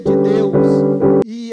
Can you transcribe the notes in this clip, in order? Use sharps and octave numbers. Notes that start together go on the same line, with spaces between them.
D3 G3 C#4 G4 B4
D3 G3 C#4 G4 B4
D3 G3 C#4 G4 B4